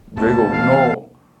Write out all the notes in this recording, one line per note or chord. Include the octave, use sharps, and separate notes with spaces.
D1 D#2 B2 A3 C4 A5
E3 C4 F5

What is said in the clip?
yo digo, uno,